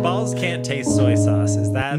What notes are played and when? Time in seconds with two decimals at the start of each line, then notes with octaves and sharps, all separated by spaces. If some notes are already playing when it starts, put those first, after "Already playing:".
Already playing: B2 G#3 B3
0.86 G#2 G#3 D4